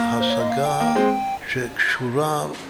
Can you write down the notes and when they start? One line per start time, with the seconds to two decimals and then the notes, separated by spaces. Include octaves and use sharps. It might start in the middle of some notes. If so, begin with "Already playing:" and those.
Already playing: A#3
0.20 C5
0.30 C#5
0.40 D#5
0.50 F5
0.65 G5
0.80 A#3
0.95 G#3 C4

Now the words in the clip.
השגה שקשורה